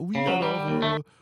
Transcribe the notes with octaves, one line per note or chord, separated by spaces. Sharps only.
C#3
F#3
G3
D#2
A3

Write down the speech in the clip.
Oui, alors, euh,